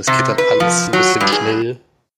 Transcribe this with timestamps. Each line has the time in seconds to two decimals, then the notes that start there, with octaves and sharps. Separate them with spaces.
0.07 C3
0.38 B4
0.60 F3
0.93 F#3
1.21 G2
1.32 G#4